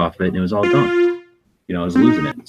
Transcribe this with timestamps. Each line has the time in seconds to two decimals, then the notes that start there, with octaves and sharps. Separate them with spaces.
0.63 F4
1.95 C4
2.02 D#4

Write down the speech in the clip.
off of it, and it was all gone. You know, I was losing it.